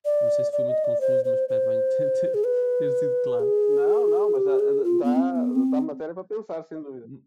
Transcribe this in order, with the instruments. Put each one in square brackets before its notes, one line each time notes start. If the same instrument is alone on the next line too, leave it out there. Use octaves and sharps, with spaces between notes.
[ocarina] D5
D5
D#5
D5
C5
C5
C5
G#4
B4
G#4
G4
G#4
F4
B3
C4
C4
B3
C4